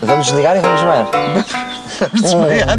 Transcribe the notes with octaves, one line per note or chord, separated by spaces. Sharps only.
E4 F#5
B4
C4 F4 G#4 A#4 D5 A#5
D3 F#4 A4 B4 F5 F#5
B3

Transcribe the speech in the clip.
Vamos desligar e vamos desmaiar. Vamos desmaiar.